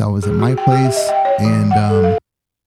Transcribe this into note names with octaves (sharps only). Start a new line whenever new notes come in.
G#4
F#4
G5
G4
E5
D#5
G5
C#5
E3
F#5
A4
F5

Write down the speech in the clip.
I was at my place, and um,